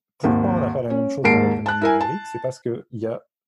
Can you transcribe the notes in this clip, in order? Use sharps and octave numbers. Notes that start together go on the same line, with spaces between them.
G#1 D#2
C#4
D#2 G#2 A#4 A5 C7 D7
A5 F#6
E4 A#4 G#5
A5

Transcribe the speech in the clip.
pourquoi on n'a pas la même chose dans l'économie numérique? C'est parce que y a,